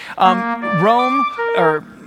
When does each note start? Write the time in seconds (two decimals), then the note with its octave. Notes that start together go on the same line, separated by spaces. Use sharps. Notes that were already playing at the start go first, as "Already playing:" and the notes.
0.23 A#3
0.62 D5
0.98 D6
1.38 A#4